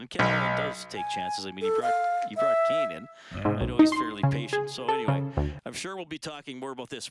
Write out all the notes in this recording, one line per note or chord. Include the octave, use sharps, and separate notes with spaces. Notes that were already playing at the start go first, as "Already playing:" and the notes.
B1
G#5
A4
F5
E5
G#2
B1
D#4
C6
C#3
G#4
A4
C#3
D2